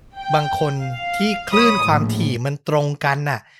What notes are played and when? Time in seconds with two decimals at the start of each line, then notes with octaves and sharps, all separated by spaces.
0.19 G5
0.81 F5
1.52 C#5 B5 D#6
1.85 A#1 A2